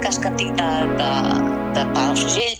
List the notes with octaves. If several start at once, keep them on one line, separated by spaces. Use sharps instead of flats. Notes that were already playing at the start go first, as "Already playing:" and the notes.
Already playing: B2 A#3 C#4
B2 G#3 C#4 E4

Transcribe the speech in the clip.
casc antic de, de, de Palafrugell,